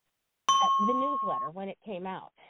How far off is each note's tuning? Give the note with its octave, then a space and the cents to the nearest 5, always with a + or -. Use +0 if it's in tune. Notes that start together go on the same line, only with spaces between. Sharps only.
C#6 -35